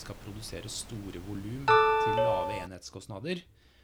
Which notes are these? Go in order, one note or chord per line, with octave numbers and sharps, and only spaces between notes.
A4 A5 D6 E6 F#6
C#5